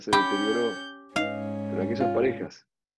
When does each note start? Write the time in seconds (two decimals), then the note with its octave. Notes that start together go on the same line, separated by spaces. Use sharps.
0.13 C#4 G4 B5 G6
1.16 G#2 C#4 D#4 F5
2.00 F4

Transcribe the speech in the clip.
se deterioró. Pero aquellas parejas